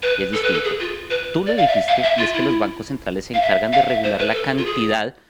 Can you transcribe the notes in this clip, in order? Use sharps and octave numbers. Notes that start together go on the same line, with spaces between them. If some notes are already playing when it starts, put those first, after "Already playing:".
B4
A4
B4
A4
G#4
F4
B4
D5
F5
E5
F5
E5
F4
E4
F5
E5
F5
E5
C5
B4
B4
A4
F4
G#4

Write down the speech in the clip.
y es distinto. Tú lo dijiste y es que los bancos centrales se encargan de regular la cantidad